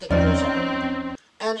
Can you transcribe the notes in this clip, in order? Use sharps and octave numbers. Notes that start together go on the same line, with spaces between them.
E2 F3 C4 C#4 D#4 D5 F6 A6